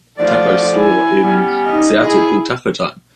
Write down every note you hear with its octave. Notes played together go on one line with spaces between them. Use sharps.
D3 F3 A3 F4 D5
E4 G#5
G3 B3 C#4
D#4 D#5
E4 G#4